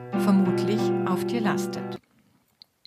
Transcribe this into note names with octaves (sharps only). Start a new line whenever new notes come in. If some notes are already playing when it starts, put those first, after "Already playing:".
Already playing: B2
G3 B3 F4
B2
G3 B3 F4
B2
G3 B3 F4
B2